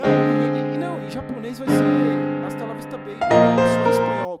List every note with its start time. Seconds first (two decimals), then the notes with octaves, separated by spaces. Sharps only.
0.03 D3 G#3 C4
1.67 G2 D3 G#3 C4
3.21 F5
3.30 A#2 F3 A#3 D#5
3.58 C5
3.85 A#4